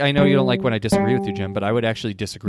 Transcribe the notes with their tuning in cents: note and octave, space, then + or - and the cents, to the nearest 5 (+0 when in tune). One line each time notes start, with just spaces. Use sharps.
G3 -30
G3 +5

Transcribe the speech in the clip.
I know you don't like when I disagree with you, Jim, but I would actually disagree.